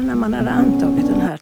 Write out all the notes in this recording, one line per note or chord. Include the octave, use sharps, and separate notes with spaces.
G#3
B2 B3
C#4
B2
C#4
G#3
B3 D4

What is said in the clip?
när man hade antagit den här